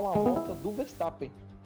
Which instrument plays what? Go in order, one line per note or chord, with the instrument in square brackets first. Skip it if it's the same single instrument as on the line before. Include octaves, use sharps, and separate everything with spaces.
[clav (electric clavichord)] G#3
B3
E4